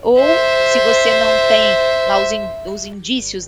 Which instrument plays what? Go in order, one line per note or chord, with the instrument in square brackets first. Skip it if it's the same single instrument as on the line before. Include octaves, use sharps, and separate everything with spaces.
[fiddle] C5 E5